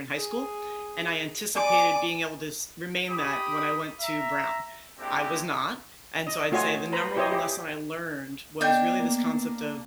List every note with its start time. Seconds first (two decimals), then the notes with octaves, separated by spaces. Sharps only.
0.17 G#4
1.55 D5 G#5 D6
3.10 G4 B5 D#6
4.01 E5 A#5
4.99 G#3 A#3 C4 D4 E4 G4
6.27 D#5
6.52 A3 F4 F#4 C#5 D#5 G#5
6.92 B4 C5 A#5 B5
7.16 E4 G4 C5 C#5 D#5
7.32 G4 G#4
8.61 B3 D4 D#5 G5 G6
8.99 A#3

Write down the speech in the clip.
in high school, and I anticipated being able to remain that when I went to Brown. I was not. And so I'd say the number one lesson I learned was really this concept of